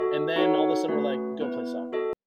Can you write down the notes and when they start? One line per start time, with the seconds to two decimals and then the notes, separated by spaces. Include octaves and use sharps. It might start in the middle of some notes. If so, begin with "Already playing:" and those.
Already playing: F#4 A4 D#5
0.36 D#4 F#4 A4 C#5 F#5
0.88 A3 C#4 F#4 B4
1.40 B3 E4 B4
1.93 F#4 A4 D#5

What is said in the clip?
And then all of a sudden we're like, go play soccer.